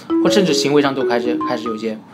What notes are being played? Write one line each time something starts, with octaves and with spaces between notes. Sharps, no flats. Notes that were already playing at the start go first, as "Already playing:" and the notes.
E4
C#5
G#4
D#6
F#4
D#4
C6
D#6